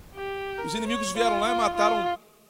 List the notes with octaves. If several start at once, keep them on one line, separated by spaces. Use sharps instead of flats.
G4
A#4
C#5
F4
F4
F4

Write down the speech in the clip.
Os inimigos vieram lá e mataram